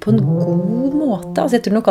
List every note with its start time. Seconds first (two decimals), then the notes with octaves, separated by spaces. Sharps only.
0.08 C3
0.18 D3
0.27 E3
0.37 F3